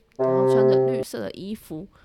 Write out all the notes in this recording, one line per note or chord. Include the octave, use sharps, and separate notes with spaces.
C3